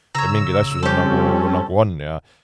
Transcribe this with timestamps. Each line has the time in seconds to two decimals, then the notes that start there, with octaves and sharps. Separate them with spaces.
0.15 C#3 C#5 A#5 E6
0.83 G3 C4 C#4 G4 A4